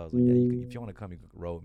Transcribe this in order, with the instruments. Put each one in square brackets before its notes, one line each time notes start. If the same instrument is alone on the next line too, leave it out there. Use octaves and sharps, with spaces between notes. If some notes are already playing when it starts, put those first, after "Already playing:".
[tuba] B2